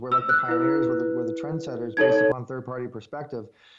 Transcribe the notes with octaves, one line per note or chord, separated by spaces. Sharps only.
E6
F#6
E4 B4
D#4 A4 C#5 G#6